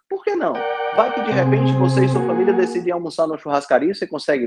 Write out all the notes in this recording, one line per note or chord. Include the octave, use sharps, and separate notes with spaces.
A#4 D5 F#5 G5
C3 C4 G#4
A#3 F#4 G#4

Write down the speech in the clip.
Por que não? Vai que de repente você e sua família decidem almoçar no churrascaria e você consegue